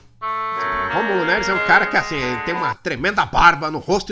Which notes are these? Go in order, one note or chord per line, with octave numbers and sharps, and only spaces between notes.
A3
F#2
A#3
C#3
G#3
G#3
D3
B3